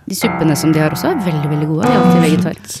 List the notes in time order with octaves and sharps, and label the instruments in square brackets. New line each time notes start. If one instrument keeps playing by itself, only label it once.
[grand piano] C2 F2 C7
[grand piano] D#2 A2 [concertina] B3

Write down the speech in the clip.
De suppene som de har også, er veldig veldig gode. De er alltid vegetar.